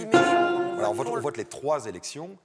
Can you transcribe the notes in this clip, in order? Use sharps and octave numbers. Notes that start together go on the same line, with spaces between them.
F4 F5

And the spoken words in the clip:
Le 26 mai, on, vote, les trois élections.